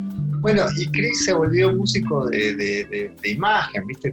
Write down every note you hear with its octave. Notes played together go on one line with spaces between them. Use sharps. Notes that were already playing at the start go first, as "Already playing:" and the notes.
Already playing: G3
D3
G3
D3
D4
D4
B2
A3
A3
D4